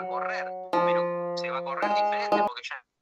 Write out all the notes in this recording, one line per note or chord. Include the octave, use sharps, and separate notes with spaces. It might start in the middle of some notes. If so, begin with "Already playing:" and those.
Already playing: F#3
F3
G#3
G#3